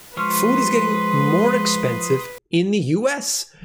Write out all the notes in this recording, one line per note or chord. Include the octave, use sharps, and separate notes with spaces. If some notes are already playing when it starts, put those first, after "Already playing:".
F3 G#3 B4 C6 C#6 D#6 F6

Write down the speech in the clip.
Food is getting more expensive in the US.